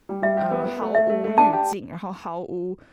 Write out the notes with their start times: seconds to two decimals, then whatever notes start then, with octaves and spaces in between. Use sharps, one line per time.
0.09 G3
0.22 G3 E5
0.37 G4
0.51 B3
0.66 B3
0.81 A3
0.95 A3 E5
1.09 A3
1.24 A3
1.38 D4 A5
1.53 G4